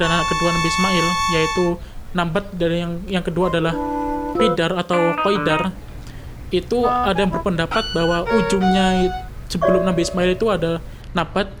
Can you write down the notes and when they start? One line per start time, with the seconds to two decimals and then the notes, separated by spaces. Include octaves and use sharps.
0.03 A5 C#6
3.41 D#5 C6
3.56 A#4
3.70 D4 E4 B4
4.35 F4 B4 C5 E6
4.93 D4
5.18 D#4
5.35 D3
5.50 D#4
6.83 B3
7.15 G#5
7.31 E4
7.71 F#6
8.26 A#4 C#5
8.61 F#5
9.61 F#4 C#5 D5 E5 C#6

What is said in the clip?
dan anak kedua Nabi Ismail yaitu Nambat dan yang yang kedua adalah Qidar atau Qaidar itu ada yang berpendapat bahwa ujungnya sebelum Nabi Ismail itu ada nabat,